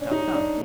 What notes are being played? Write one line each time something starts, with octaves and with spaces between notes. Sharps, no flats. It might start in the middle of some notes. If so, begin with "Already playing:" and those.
Already playing: C#4 D4
D#4
D4